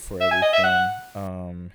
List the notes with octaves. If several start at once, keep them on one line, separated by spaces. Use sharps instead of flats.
E5
G#5
D#5
E5
F#5